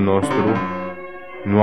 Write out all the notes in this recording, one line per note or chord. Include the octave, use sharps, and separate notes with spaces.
D3
C3
F#3
G2
F#2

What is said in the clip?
nostru, nu